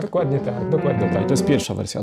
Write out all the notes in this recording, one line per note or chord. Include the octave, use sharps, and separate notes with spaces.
E3 G3
G#3 E4
E3 F#3
F3 E4
F3 B3
F#3 B3
G3 G#3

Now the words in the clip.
Dokładnie tak, dokładnie Dobra, tak. i to jest pierwsza wersja.